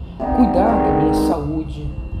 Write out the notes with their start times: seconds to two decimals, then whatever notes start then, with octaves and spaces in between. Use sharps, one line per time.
0.20 C3 G3 B3 D#4
0.68 G#2 D#3 B3 D#4
1.17 C4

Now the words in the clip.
cuidar da minha saúde,